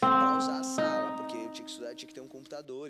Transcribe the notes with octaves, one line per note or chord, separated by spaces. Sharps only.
C4
D#4